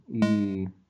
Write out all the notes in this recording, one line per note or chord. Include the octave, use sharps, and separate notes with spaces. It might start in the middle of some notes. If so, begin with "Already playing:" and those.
G#3